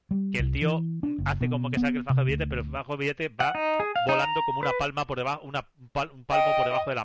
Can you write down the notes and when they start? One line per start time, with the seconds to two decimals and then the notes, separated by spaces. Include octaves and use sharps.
0.11 G3
0.39 C2
0.62 E3
1.03 D4
1.18 F#1
1.41 B2
1.77 B3
2.10 C3
2.27 D2
3.40 F#5
3.55 D#4
3.80 G#4
3.96 F5
4.09 D#4
4.22 A#5
4.63 B4
6.32 D#5 G5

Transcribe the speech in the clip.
que el tío hace como que saque el fajo de billete, pero el fajo de billete va volando como una palma por debajo, una, un, pal- un palmo por debajo de la